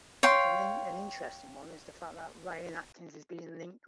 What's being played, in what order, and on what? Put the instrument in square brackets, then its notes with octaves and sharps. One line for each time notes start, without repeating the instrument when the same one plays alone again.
[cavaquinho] C#5 F5 G5 C6